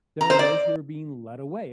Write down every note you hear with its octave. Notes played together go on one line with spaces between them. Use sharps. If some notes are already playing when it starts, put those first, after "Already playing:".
A#5
C5
D5